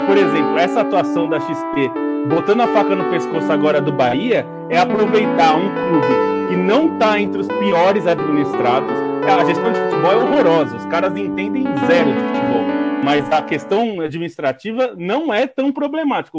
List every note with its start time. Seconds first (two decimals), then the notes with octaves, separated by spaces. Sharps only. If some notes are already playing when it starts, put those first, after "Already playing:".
Already playing: C#4 D4 A4
0.22 A3 G4
0.58 C#4
0.92 D4
1.26 E4
1.96 D4 A4
2.30 G4
2.65 D4 A4
3.00 B3 F#4
3.34 G3 D4
3.69 F#3
4.03 E3
4.72 B3
4.90 A3
5.07 B3
5.24 C#4
5.42 E3 A4
5.76 B4
5.94 A4
6.03 B4
6.11 G2 A4
6.46 F#2
6.80 G2
7.50 A2 B4
7.84 A4
8.18 F#2 G4
8.53 A2 F#4
8.88 C#3 A4
9.22 D3 B4
9.57 F#3 A4
9.74 A4
9.92 E3 G4
10.09 F#4
10.26 E3 D4
10.61 G2
11.65 C#4
11.77 C#4
11.83 B3
11.99 A3
12.16 B3
12.34 G2 C#4
12.69 D4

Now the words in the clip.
Por exemplo, essa atuação da XP botando a faca no pescoço agora do Bahia é aproveitar um clube que não está entre os piores administrados. A gestão de futebol é horrorosa, os caras entendem zero de futebol mas a questão administrativa não é tão problemática.